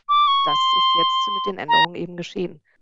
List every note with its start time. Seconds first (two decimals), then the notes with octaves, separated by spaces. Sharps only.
0.09 D6
0.27 C#6
0.48 C6
1.69 A#5